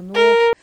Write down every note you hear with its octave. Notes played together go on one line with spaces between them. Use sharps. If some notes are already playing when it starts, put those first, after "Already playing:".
A#4